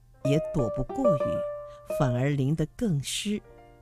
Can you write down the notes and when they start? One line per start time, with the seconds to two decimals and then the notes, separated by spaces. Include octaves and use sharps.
0.25 D#5
0.59 D5
0.89 G4
1.04 D5
1.20 D5
1.90 D#5